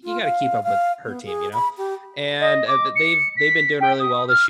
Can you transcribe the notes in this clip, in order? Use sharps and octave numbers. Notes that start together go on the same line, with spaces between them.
F4
F5
F5
B3
G#4
B5
G4
D#5
D6
C#7
B6
G5
D#6
F6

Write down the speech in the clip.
you got to keep up with her team, you know. And uh, they've they've been doing really well this